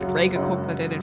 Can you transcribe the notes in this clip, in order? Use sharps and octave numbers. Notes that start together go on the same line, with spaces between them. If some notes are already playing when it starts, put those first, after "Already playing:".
Already playing: F#2 C#3 F#3
F#2 C#3 F#3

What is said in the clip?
mit Ray geguckt, weil der den